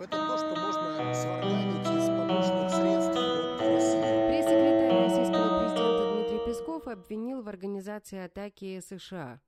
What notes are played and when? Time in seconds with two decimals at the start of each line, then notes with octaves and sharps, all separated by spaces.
0.12 D#4
0.56 D#4
0.99 B2
1.42 G3
1.85 E4
2.29 F#3
2.72 E4
3.16 B3
3.59 A2
4.03 A2
4.47 A2
4.90 F#3
5.33 D#4
5.76 A#3